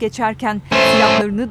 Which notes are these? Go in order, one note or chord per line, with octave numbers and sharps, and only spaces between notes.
A3 C#4 C5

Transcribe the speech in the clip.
geçerken silahlarını